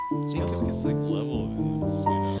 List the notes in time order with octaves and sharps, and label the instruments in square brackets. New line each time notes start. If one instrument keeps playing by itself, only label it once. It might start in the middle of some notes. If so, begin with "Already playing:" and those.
Already playing: [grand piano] B5
D3
F2
F1
D3
D3
A1
D#3
G2
G2 A#5